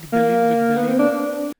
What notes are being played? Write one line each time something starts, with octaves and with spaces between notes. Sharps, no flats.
A#3
B3
C4
D4